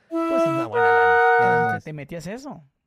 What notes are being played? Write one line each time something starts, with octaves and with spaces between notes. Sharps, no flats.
E4 E5
A#4 F#5 D#6 F#6